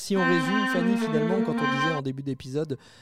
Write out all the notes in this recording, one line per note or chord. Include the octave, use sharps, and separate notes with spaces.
C4
C4
A#3
A3
A#3
C4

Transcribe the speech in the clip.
Si on résume, Fanny, finalement, quand on disait en début d'épisode